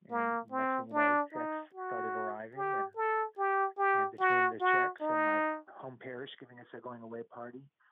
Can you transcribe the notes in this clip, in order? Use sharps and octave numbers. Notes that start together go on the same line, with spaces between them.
A#3
C4
D4
D#4
F#4
G4
A4
G4
G4
F#4
F#4
D#4